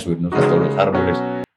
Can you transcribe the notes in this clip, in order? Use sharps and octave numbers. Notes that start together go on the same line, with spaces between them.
C#3 G#3 D#4 F#4
B2 F#3 C#4 F#4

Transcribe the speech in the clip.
subirnos a todos los árboles.